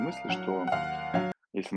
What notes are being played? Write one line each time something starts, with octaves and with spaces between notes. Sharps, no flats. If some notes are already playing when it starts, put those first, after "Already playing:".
Already playing: C2 F5
F#3 F#5
F#5
D#2 F5
F#3 F5